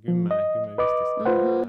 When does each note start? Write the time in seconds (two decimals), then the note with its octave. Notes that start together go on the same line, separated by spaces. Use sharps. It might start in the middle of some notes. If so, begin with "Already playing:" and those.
0.08 F3
0.31 D#5
0.78 B4 D#5 D6
1.25 F4 B4 C5 F#5